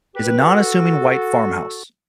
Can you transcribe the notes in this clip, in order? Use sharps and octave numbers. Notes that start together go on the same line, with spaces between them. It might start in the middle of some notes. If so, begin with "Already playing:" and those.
G4 B4
F#4 A4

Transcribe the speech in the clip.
is a non assuming white farmhouse